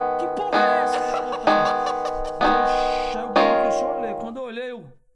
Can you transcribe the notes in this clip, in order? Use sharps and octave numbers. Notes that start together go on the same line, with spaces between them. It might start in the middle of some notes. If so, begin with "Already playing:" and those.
Already playing: D#3 G#3 B3
D#3 G#3 B3
D#3 G#3 B3
D#3 G#3 B3
D#3 G#3 C#4 F4 A#4